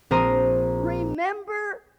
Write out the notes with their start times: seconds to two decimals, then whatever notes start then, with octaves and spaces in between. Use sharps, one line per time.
0.11 A#1 C4 A#4 C5 A#5 D#6